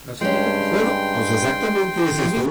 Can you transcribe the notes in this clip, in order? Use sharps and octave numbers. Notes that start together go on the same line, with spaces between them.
G2 G#3 C#4 G5 C6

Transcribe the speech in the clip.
A fin de cuentas. Bueno, pues exactamente es esto, mismo.